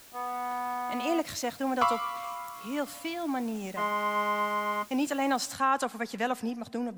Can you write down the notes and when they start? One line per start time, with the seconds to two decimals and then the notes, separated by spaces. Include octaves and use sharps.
0.13 B3
1.81 F5 B5 C#6 D6 E6
3.77 G#3 C6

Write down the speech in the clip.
En eerlijk gezegd doen we dat op heel veel manieren. En niet alleen als het gaat over wat je wel of niet mag doen op